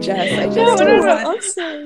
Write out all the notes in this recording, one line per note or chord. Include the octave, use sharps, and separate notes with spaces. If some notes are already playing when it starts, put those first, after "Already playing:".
Already playing: E3 G#3 B3
C#3 G#3 D#4 F#4
A#3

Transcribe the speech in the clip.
Jess. I just No, no, didn't no, want